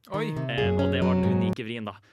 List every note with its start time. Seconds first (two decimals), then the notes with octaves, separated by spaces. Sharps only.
0.14 D#3
0.36 C3
0.58 F#2 G#4
0.79 C#4
1.02 F#3
1.23 G#2